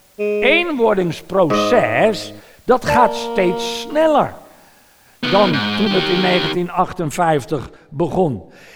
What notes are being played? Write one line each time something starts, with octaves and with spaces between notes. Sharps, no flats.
G#3
G#2 D#5
A#3 D5 A5
D#3 B3
G#2
D#3 G4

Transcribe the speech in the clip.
eenwordingsproces, dat gaat steeds sneller dan toen het in 1958 begon.